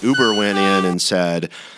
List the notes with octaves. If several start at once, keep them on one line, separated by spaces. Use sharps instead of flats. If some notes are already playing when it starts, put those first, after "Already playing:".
F#6
G4